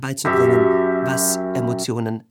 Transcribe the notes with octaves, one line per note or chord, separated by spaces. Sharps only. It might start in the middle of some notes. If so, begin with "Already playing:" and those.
F#2 G4 E5